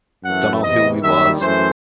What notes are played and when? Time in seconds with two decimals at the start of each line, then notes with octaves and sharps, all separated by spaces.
0.24 F#2 E3 A3 F#5
0.63 E2 C3 E3 D#5
1.02 D#2 D#3 G3 E5
1.41 F#2 E3 A3 C5